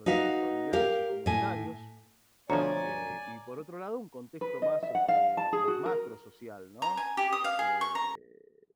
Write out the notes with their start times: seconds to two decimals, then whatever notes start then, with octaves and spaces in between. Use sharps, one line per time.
0.06 D#4 F#4 B4 F5
0.73 G4 A#4 F5
1.26 A2 G#5
2.50 D2 B2 F3 C#5 D5 G#5 A#5
4.41 B4
4.62 D#5
4.83 E5
4.95 F#5
5.08 F5
5.37 A5
5.53 G#4
5.68 F#4
5.86 A#4
6.82 A#5
6.97 G#5
7.17 G4
7.33 D#6
7.44 F5
7.59 G#4
7.81 C#6
7.95 A#5